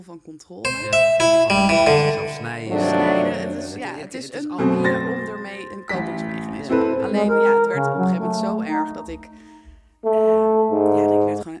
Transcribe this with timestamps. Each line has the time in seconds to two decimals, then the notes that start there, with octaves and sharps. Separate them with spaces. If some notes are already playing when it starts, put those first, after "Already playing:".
0.65 C5
0.93 E5
1.20 E4
1.50 G3
1.69 E3
1.87 D3
2.68 C3 D#3 F3 F#3 A3 D4
4.58 F#2 B2 A3 C4
4.84 C5 A6 A#6
5.89 A1 B6
6.69 C4 E4 A4 B4
7.11 G#3
7.28 A#4
7.74 C#3
7.97 F#3
8.18 A3
8.67 D#4
10.05 A3
10.71 G#2